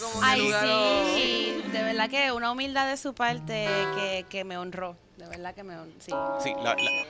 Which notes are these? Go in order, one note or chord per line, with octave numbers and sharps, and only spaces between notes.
G#2
C#3
F4 C5 D5
G3 A3 C4
D#3
E4 G4 B4 C#5 F#5
C#4 D#4 E4
G#5 D#7 F#7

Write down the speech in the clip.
como Ay, lugar o- sí. De verdad que una humildad de su parte que, que me honró. De verdad que me honró. Sí. Sí, la- la-